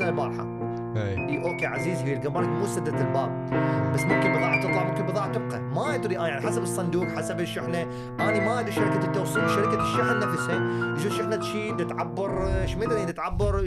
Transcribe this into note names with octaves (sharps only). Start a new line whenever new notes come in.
A#2 F3 D7
A#2 F3
C3 F3 D#7
D7
C#7
D7
C3 E3 C7
A#2 F3
C3 F3
C3 D#3
C7
C3 D#3 B6
C7
C#7
D7
C3 D#3 C7
B2
A#2 F3 C7
A#2 F3
A2 E3 C7
B2
A2 E3 B6
C7
B6
C3 D#3
A2 E3 F6
D6
D#6
D6
D#6
B2 E6
F#6
F6
D#6
F6
A#2 F3 F#6
F6
A2 F3 E6
D#6
A#2 F3 D6
C3
F3
C3 E3 D#6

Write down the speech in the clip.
له البارحه اي إي okay عزيز هي القمارق مو سدت الباب. إيه. بس ممكن بضاعة تطلع ممكن بضاعة تبقى. ما أدري أنا يعني حسب الصندوق حسب الشحنة. أنا ما أدري شركة التوصيل شركة الشحن نفسها يجوز شحنه شيء تعبر شو مدري دا تعبر